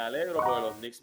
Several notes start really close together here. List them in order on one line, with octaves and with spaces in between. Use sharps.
D#5 C#6 F#5 A#5 D6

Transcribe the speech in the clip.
alegro porque los Knicks